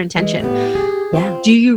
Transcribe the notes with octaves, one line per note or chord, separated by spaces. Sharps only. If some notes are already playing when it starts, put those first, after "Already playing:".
E3 G#3
A2 B3 G4
G#4
C4 F4